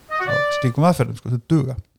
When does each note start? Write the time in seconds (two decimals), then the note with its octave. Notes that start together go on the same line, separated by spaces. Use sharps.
0.11 D#5
0.19 F#4
0.28 D5